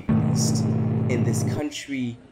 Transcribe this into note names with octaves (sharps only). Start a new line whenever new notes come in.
G#2 B2 D#3 A3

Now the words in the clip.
released in this country